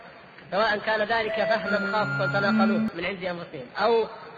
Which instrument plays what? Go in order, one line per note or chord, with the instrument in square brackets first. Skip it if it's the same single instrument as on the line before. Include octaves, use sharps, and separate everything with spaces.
[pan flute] E5
[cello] G3 [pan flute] F6
[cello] C#3
A3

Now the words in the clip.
سواء كان ذلك فهما خاصا تناقلوه من عند أنفسهم أو